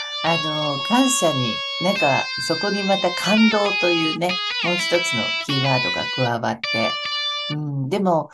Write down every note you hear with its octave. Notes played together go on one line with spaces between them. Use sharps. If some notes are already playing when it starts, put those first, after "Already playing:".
Already playing: D5
C#5
C5
B4
A#4
A4
G#4
G#4
B4
F4
E4
E4
F#4
B4
D5
D5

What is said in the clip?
あの、感謝に、なんか、そこにまた感動というね、もう一つのキーワードが加わって、うん、でも、